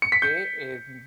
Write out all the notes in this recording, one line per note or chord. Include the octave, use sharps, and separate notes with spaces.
C#7
B6
G6